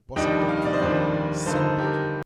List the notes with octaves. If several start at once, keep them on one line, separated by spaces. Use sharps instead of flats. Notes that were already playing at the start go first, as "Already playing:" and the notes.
F1 D#2 D#3 G3 D4 D#5 G5
F5
D#5
D5
C5 D#5
F1 D#2 D#3 G3 D4
G2 D3 F3 A#3 D#4 A4 C5
G4 A#4